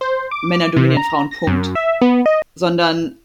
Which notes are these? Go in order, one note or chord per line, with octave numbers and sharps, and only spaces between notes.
C5
D6
C3
A#5
A#6
F#2
E5
B3
D#5